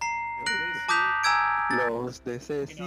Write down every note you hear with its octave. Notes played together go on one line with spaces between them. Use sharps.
A#5 C7
F#6 A#6 D7 F#7
A5 D6 D#6 G6 B6 F7
G#5 A#5 E6 G#6 D7
A6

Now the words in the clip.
Bessi. Los de ese Ortega.